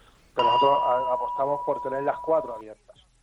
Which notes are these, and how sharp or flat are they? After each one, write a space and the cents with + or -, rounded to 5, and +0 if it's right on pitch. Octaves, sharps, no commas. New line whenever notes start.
B5 -20